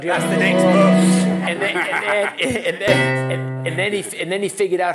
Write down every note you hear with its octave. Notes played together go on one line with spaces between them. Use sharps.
D#3 F#3 B3 E4
C3 E5